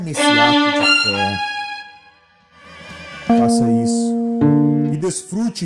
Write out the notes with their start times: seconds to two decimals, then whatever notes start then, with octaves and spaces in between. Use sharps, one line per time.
0.17 D4
0.82 F6
1.17 G#5
3.29 A#3
4.41 D3